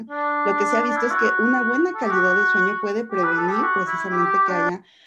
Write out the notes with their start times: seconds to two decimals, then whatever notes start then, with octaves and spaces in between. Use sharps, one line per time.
0.09 D4
0.83 D4
0.96 E4
1.11 F#4
1.94 A4
2.02 G4
2.10 F#4
3.11 G4
3.23 B4
3.37 A4
3.49 G4
3.62 F#4
3.87 E4
4.12 G4
4.24 G4
4.37 G4
4.49 D4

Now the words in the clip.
Lo que se ha visto es que una buena calidad de sueño puede prevenir precisamente que haya